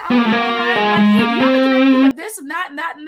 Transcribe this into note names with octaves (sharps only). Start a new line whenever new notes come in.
B3
A#3
A3
A#3
G#3
G#3
A#3
C4